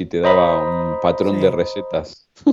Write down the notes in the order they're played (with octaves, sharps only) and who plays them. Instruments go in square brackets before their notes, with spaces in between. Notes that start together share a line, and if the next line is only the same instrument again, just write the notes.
[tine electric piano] C5 D#5 A#5 B5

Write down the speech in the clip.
y te daba un patrón de recetas.